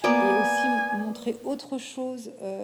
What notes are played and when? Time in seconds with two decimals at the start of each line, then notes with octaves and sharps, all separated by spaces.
0.04 A#3 B3 D5 G#5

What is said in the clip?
et aussi montrer autre chose,